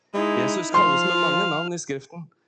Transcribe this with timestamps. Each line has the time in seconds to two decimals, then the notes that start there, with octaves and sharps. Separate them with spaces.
0.14 G#3 D#4 E4
0.74 F3 F5 C6